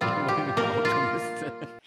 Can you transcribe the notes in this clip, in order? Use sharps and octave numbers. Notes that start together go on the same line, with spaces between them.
A#2 G3 C4 F4
G4
A#3 A#4
F4